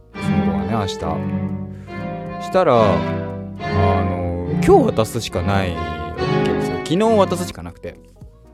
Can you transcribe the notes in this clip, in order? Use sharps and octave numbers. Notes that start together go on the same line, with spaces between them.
G#2 D#3 G3 G4
A4
G2 D3 F#3
G#2 E3 G3 C4 F4
F4
G2 E3 G3 B3 E4
F#2 D#3 G#3 C4 F4
D3 F3 G#3 C4 G4
F#4
F2 C3 E3 G#3 C#4 F4
F4
C3 D#3 G#3 C#4 F#4
F#4
G2 E3 G3 C4 F4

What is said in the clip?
その子がね明日。したらあの今日渡すしかないわけですよ。昨日渡すしかなくて。